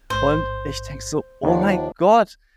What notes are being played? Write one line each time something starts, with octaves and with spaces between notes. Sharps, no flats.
A1 G#2 C5
D#2 F3 D4 D5 F#5 A5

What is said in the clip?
Und ich denke so, oh mein Gott,